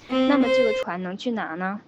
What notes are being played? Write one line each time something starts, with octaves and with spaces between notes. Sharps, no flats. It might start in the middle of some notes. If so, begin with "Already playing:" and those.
C4
C5